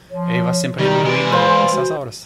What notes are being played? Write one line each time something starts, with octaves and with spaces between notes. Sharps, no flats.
F3 C#5
D#3 G3 G4
E3 G#3 D5
C5 F5
F#4